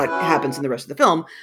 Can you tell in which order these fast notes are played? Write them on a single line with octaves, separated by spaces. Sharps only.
E4 B4 C#4 F#4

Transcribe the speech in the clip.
what happens in the rest of the film,